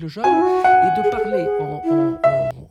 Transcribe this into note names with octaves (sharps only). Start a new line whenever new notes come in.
F#4 G#5
E4
F#4
F#5
G#4
A4
C5
G#4
E4
E5